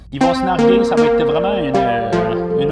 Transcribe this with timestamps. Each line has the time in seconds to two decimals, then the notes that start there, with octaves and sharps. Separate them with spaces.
0.21 C4 G5
0.59 A#3 A#4
0.97 A#3 A#4
1.36 D5
1.74 G3 F5
2.12 F3 A4
2.50 A4